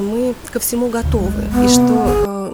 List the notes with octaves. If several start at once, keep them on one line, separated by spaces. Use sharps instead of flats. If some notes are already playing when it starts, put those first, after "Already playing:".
D2 C#3
D1 G#1 G#3
B3
C3
G1 C#2 G#4